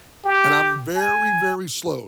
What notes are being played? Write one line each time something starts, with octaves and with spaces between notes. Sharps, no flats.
G4
G#5